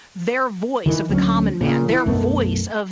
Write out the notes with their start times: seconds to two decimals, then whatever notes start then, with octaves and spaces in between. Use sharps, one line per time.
0.86 D#3 E3
1.09 D2 F#3 C#4
1.61 A#2 C#3
1.89 E3
2.06 B1 F#2 A3 B3